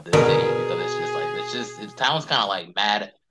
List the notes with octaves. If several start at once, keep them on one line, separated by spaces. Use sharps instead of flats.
B2 D3 G#4 A#4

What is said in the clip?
of this city because it's just like it's just it's town's kind of like mad